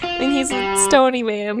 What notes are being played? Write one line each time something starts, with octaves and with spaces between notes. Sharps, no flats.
F4
G3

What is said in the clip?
and he's a stony man.